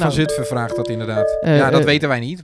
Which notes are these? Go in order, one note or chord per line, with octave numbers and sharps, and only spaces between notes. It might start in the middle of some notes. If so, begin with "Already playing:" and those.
Already playing: F4
A4 D5
F4 D5
A4 D5 D#5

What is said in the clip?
van Nou, Zutphen vraagt dat inderdaad. Eh, ja, dat eh, weten wij niet.